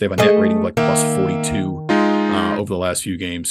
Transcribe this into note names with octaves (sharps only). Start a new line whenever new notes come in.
A3 G#4 D#5
D#3 A#3 E5
G#3 D#4 F4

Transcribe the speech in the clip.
They have a net rating of like plus 42 uh, over the last few games.